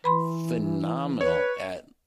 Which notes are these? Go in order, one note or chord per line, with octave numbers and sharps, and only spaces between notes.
E3 B4 B5 C6
B4 C#5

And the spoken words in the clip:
phenomenal at